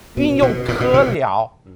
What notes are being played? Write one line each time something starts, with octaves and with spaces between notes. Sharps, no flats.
B2
B2
A#2
B2
C3